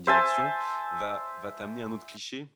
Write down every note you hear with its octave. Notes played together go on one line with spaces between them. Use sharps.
C5 E5 G#5 A5